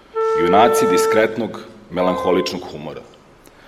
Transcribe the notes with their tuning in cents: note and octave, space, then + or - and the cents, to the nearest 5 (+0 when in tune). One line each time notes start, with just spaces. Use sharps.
A4 +20
C5 -25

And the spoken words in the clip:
Junaci diskretnog, melanholičnog humora.